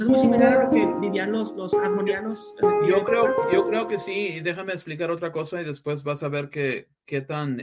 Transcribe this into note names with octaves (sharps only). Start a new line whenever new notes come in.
C4
A#3
C4
C4
D#4
F4
G#4
G#4
C5
C5
A#4
F4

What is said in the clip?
Es muy similar a lo que vivían los, los asmonianos en yo creo, yo creo que sí, y déjame explicar otra cosa y después vas a ver qué, qué tan